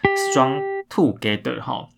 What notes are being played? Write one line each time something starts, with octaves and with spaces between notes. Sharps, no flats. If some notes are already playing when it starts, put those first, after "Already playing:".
G4